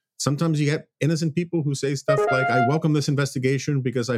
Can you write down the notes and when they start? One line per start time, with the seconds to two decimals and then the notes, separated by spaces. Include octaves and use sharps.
2.08 D#5
2.18 G#4
2.27 F5